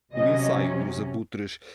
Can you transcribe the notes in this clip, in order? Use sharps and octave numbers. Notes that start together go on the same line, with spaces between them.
C3 F#3 C#4 D#5